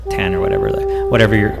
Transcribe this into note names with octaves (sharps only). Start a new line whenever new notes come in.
G4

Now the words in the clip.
ten or whatever, like whatever you're,